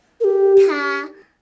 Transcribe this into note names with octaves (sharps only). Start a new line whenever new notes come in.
A#4
G4